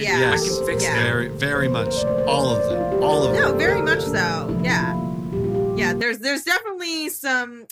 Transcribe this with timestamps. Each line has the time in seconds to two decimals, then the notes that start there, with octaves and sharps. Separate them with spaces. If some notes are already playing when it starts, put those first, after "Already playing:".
Already playing: E3 A#3
0.08 G4
0.21 G4
0.29 C3 E3 A3 A4
0.40 A#4
0.50 C5
0.61 C5
0.71 A#2 F3 A#3 A#4
1.13 D3 A3
1.55 D3 F3 A#3 C5
1.65 C5
1.76 A#4
1.87 C5
1.97 C3 F3 A3 D5
2.07 C5
2.18 C5
2.29 A#4
2.39 E3 A#3
2.50 D5
2.60 C5
2.71 F4
2.81 E3 G3 A#3 E4
2.92 G4
3.02 D5
3.12 A#4
3.23 C3 E3 A3 C5
3.33 A4
3.44 G4
3.54 A4
3.65 D3 A3 A#4
3.86 A4
4.07 A#2 F3 A3 D4
4.49 C3 F3 A#3 E4
4.59 E4
4.70 E4
4.80 F4
4.91 D3 G3 A#3
5.33 A#2 G3 A#3 G4
5.44 F4
5.54 G4
5.75 D3 G3 A#3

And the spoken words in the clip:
Oh, yeah. I can fix Yeah. him. very very much all of them. All of them. No, very like much that. so. Yeah, yeah. There's there's definitely some.